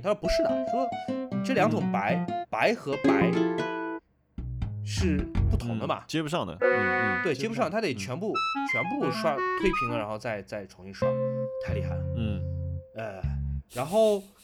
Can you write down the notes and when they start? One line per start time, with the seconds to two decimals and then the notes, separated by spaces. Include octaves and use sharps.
0.25 E5
0.49 C4
0.67 F5
0.92 F#5
1.08 C4
1.32 G3
1.57 D#3
1.81 F#3
2.09 F3
2.28 F4
2.93 C5
3.04 C#4 F4 G4 G#4
3.21 F3
3.33 E4 F4 A4
3.58 B4 E5
4.38 B1
4.62 G#2
4.97 E2 F#3
5.19 E4
5.35 F#1 C2
6.62 B3 F#4 B4 C5
8.35 E6
8.55 C#4
8.69 C6
8.84 G#5
9.00 E3
9.14 A3
9.37 F#4
9.60 E4
9.73 D#6
9.88 D4
11.02 C3 A3 C5
11.68 F2 C#3
13.24 C#2